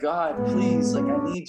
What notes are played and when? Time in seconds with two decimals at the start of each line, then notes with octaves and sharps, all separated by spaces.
0.33 A2 G#3 B3
0.96 C#4
1.12 D4